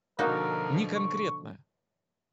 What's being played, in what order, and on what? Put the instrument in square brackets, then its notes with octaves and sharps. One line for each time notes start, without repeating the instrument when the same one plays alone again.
[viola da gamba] B2 D3 F3 [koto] A#3 D#4 F#4 [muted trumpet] A#4
[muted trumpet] C#6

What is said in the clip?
не конкретная.